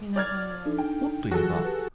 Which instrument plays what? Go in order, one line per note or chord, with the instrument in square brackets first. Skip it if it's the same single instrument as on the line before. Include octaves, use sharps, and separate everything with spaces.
[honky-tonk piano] D5 F6 G#6
[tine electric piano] D4 D#4 A4
[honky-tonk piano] G5
[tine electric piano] E3 F#3 F4 [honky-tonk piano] F#4 G#4 A4
[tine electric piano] G4 B4